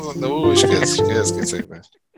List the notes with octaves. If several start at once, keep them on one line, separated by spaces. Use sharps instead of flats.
D3 F3
G2 F4
G4
D3 F3 F4
G2 A4
F3